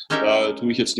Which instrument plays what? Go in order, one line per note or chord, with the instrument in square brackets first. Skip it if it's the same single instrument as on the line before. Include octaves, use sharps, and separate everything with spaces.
[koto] G#3 C#4 D#4 G4 A#4 E5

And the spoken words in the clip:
Da tue ich jetzt